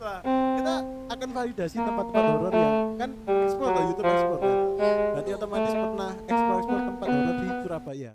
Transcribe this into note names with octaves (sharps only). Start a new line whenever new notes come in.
C4
A#3
A3
A3
G3
F#3
F3
G3
G#3
A3
A#3
B3
B3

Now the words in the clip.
lah. Kita akan validasi tempat-tempat horor yang kan explore tuh YouTube explore kan. Ya. Ya, Berarti dulu. otomatis pernah explore-explore tempat horor di Surabaya.